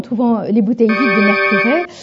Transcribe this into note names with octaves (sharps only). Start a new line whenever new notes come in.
G4 D5 C#6 D#6